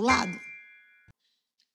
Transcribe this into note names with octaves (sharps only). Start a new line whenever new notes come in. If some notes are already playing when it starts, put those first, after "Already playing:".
G#6 C7 D7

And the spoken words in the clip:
lado?